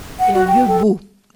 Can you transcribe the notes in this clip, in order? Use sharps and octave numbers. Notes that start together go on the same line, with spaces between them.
F#5
F#4
G5
A4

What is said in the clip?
et un lieu beau.